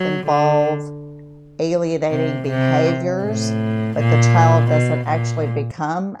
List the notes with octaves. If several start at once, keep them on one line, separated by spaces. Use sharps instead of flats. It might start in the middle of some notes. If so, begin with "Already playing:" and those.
Already playing: F#3
D3
C3
C3
A2
A#2
B2
A#2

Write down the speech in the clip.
involve alienating behaviors, but the child doesn't actually become